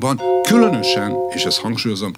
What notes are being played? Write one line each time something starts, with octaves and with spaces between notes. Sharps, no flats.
F#4 C5 F5 A#5